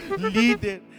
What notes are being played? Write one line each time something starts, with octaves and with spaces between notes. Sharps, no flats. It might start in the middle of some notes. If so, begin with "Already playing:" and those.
G4
A4
A4
G#4